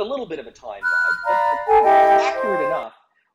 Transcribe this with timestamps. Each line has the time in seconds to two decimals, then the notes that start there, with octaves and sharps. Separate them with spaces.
0.81 B5 F6 F#6
1.24 D5 F5 A#5 B5
1.67 A4 G5 G#5
1.83 E4 G4 D#5 G5
2.34 C5